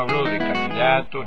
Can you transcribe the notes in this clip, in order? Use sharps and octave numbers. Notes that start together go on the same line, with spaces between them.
E3 G#4
D#4
G#3 B3 E4
F#4
E3 G#4